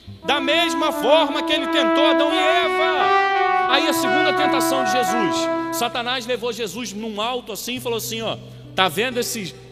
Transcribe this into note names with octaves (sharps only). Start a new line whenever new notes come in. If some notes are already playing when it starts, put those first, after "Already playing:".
E4
D4
E4
E4
F#4
G4
F#4
E4
F#4
E4
F#4
E4
E4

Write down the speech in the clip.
da mesma forma que ele tentou Adão e Eva. Aí a segunda tentação de Jesus, Satanás levou Jesus num alto assim e falou assim: ó, tá vendo esses